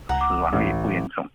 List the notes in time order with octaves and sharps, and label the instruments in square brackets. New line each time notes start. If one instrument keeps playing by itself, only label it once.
[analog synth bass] C#2 [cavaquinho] F#5 A#5
[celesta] D6
[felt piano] A1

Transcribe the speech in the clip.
死亡率不严重。